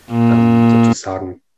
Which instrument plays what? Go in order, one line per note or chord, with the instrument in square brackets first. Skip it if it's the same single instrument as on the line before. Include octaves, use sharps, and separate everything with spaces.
[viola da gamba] A#2